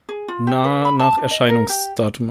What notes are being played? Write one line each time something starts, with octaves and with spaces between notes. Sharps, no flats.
G#4
F4
G4
B4
B5
A5
D4
D#5
A#4
G4